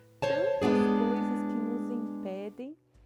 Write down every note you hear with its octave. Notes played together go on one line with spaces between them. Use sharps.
C5 C#5 A5
G#3 B3 D4 G#4